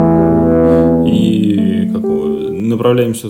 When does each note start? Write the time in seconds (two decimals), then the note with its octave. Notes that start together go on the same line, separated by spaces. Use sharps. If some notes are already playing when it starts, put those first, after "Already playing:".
Already playing: E2 E3 A3
0.18 G4
0.64 C4
1.11 F#3
1.58 A3
2.04 G4